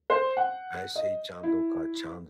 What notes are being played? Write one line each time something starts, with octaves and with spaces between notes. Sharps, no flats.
C5
F#5
D#5
E4